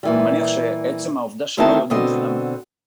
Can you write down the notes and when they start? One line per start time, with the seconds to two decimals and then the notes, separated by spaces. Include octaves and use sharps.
0.03 A#2 E3 G3
1.57 D2 D#3 C4 E4 D#5 A5
1.90 B2 D3 C4 D#5